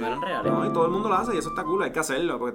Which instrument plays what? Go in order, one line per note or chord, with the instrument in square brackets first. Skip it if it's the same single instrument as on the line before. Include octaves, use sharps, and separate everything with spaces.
[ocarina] A5
B5
C6
[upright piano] D3 F3 A3 C4 E4 [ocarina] D6
[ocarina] C6
C6
D6
D6
C6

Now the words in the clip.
no eran reales. No, y todo el mundo lo hace y eso está cool, hay que hacerlo, porque